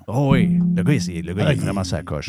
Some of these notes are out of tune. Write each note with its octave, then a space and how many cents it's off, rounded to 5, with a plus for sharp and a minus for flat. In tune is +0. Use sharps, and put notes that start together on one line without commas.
F3 +0 G#3 +0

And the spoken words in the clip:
Oh oui. Le gars, c'est- le gars Ah, il est vraiment sa coche.